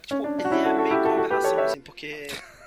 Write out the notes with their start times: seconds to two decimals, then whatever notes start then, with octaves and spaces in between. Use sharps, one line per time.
0.11 C#4
0.24 D4
0.39 D4
0.45 F#4
0.51 C#4 E4
0.65 F#4 A4
0.78 F#4 A4
0.91 E4 G4
1.04 F#4 A4
1.17 F#4 A4
1.30 G4 B4
1.44 A4 C#5
1.58 C#5 E5